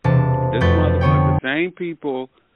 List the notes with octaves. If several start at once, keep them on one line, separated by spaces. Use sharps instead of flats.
E1 C3 A5
F2 A3 F#4 B4 G6 A6
D3 B3 C#5 G5